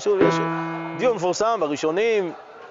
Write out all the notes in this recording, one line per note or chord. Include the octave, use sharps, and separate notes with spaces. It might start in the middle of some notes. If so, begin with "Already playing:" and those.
E3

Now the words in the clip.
שוב, יש דיון מפורסם בראשונים,